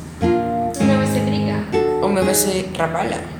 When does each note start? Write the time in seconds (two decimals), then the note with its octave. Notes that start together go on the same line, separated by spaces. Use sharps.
0.21 A#2 A#3 D4 F4
0.80 G#2 D#3 G#3 C4
1.72 D4 F#4 A4
2.22 D#4 G#4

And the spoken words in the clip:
Não, vai ser brigar. O meu vai ser trabalhar.